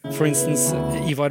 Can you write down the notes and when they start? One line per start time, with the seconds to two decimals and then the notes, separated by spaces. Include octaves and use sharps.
0.04 C#3 E4
0.35 B3
0.66 D2